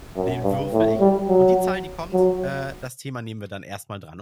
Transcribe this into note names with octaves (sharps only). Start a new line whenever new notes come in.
F#2
G2
A2
G3
F#3
F#3